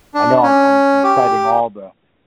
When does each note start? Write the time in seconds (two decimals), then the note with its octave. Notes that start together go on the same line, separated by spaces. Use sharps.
0.14 D4
0.43 C#4
1.04 G4